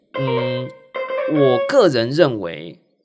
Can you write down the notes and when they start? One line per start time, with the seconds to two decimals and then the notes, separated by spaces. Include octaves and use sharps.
0.16 C5
0.27 A#4
0.37 C5
0.96 C5
1.10 C5
1.18 C#5
1.23 C5
1.36 C#5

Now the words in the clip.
嗯，我个人认为，